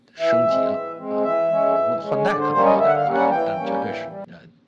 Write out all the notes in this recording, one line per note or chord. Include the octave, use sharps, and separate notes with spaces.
E3 E5
G#3 C4
E3
G#3 C4
E3 E5
G#3 C#4
E3
G#3 C#4
D3 D5
C5
G3 A#3 C#4 C5
D#5
D3 E5
F#5
F5
G3 A#3 C#4
F#5
E3 G5
G3 A#3 C#4
E3
G3